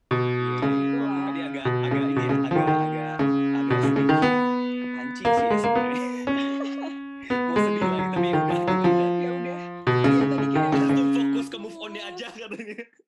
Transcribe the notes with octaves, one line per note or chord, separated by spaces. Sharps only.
B2
C#3
B2
C#3
B2
C#3
F3
D#3
D#3
C#3
B2
C#3
C#3
D#3
B3
A#3
A#3
G#3
A#3
B3
C#4
B3
G#3
F#3
F#3
F3
D#3
F3
F#3
F3
B2
C#3
C#3
C#3
D#3
C#3
C#3